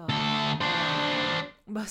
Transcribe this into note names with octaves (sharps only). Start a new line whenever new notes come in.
D2 A4
D4 C5